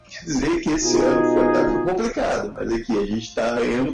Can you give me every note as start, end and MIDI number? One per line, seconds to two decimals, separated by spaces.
0.83 1.94 47
0.83 1.94 63
0.83 2.10 65
0.83 1.94 68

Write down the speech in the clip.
Dizer que esse ano foi, tá, foi complicado, mas aqui a gente tá arranhando o